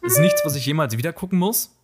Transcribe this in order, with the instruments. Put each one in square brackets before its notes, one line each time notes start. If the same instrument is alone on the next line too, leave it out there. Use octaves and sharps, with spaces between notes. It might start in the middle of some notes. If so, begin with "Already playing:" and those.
[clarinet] F4
F#4
D5